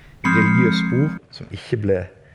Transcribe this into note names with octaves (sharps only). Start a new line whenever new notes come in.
F3 G#3 C4 B5 C7 C#7